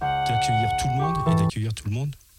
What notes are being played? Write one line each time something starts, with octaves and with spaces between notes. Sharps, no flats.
C#2 F#5 G6
G4 G5 C#6
E3 A4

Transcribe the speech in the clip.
d'accueillir tout le monde et d'accueillir tout le monde